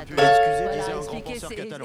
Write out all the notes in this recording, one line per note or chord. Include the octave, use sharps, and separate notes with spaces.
A4 C#5 F5